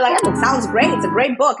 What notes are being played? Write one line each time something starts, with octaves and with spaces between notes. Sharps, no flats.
F4
F2 C3 E3 G#3 E4
D4
C#4
D4
G#2 D#3 G#3 B3 D4 E4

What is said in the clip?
Like, I mean, sounds great. It's a great book.